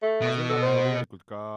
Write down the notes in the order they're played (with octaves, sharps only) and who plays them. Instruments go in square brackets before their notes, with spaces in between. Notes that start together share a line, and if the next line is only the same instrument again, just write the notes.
[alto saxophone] A3
[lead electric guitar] B2
[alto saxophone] A4
C5